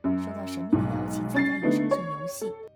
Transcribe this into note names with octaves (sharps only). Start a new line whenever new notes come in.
F#2
B1 G#2
C#4 A6 C7
D3 A3 B3 D#4
C#5
A4